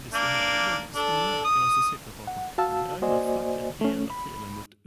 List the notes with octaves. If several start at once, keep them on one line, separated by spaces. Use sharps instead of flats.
A#3 D4
D4 A4
D#6
F#5
F#4 F5 A5 E6
A#3 F#4 C5 D5 D#5 G#5
A3 C#4
B5